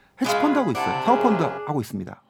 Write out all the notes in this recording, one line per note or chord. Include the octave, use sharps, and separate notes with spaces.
C#3 F#3 G#3 F4 G#4 B5
C3 D4 E4 F#5 A5
F#2 C#3 C#4 G#4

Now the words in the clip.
헤지펀드 하고 있어요. 사모펀드 하고 있습니다.